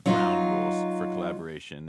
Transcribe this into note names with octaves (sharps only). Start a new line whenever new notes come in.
F#3 D#4 F4